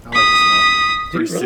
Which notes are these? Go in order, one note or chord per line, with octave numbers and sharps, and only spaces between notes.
D#6 B6